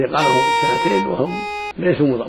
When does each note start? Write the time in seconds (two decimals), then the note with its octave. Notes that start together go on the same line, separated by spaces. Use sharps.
0.18 A#4
1.28 G#4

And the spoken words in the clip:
إقامة سنتين وهم ليسوا